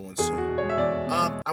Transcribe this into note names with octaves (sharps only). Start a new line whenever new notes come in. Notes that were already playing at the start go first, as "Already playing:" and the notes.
E2 G#4
E2 F#4
B2
C#5
G#3
E5
E2 D5
E2
B2
G#3